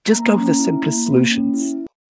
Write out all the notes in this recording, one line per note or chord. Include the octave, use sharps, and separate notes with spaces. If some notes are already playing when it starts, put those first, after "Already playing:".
A#3 A#5
C#4
E4
A#3
A#3
C#4
E4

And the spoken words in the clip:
Just go for the simplest solutions.